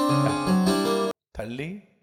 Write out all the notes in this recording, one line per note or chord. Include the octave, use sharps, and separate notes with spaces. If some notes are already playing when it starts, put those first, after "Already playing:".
Already playing: C4 D4
C#3
C#3
F#3
G3 D4 E4
A#3